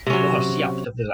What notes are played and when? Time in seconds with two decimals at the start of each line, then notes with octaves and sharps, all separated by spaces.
0.07 C3
0.10 C#4
0.13 F#3